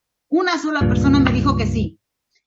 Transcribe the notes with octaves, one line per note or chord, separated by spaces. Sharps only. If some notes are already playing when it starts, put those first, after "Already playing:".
C#2 G2 A#2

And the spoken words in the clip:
una sola persona me dijo que sí.